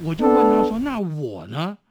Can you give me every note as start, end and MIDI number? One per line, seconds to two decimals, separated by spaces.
0.19 0.67 59
0.19 0.67 62
0.19 0.67 69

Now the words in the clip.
我就问他说：“那我呢？